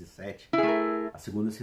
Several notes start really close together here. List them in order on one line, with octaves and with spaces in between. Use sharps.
E4 G#4 A3 A#4